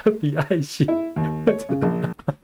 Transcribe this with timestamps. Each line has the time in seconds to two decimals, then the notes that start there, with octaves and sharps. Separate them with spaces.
0.88 E4
1.16 D#2
1.48 C#5
1.69 C#3
1.83 A#1